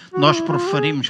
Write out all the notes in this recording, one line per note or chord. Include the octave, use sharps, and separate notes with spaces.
F#4
F4
E4
F4
G4
G#4